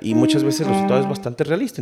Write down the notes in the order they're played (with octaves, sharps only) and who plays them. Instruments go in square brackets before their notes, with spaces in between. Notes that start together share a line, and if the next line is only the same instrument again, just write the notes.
[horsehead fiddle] D#4
G3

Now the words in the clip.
Y muchas veces el resultado es bastante realista.